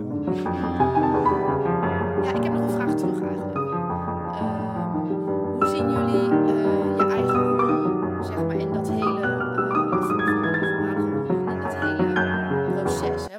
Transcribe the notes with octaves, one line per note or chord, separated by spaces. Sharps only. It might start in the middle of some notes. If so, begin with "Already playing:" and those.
Already playing: G#2
D3
F#3
F2
F2
C3 G#5
D#3 G#5
A5
E2
B5
G3
C#3
F3
F#2
F#2
G3
A#2
A#2
G3
D#3
F#3
G2
G2
C#3 D#6
F3
F2
F2
F3
A2
A2
F3
D#3
G3
G2
G2
G3 E6
A#2
A#2
G3
D#3
G3
G2
G2
G3 E6
B2
E6
B2 D#6
G3
D6
D#3 D#6
F#3
F#2
F#2
E3
G3
A2
A2
D#6
G3 D6
B2 F#6
B2 F6
G3 E6
D6
D#3 D#6
F#3 D6
D6
G#2 D#6
G#6
G#2 A6
E3 G#6
A6
G3 G#6
G#2
G#2
C#3
F#3
F#2
F#2
D#3 F#6
F#3
F#2 G6
F#2
C#3
F#3
E2
E2